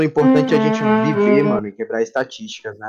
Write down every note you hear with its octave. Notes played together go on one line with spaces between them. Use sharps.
C4
A3
A3
G#3